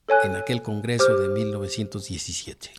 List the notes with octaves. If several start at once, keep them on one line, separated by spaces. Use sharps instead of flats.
A4 C#5 G#5 F#6
G4 C5 D6 F6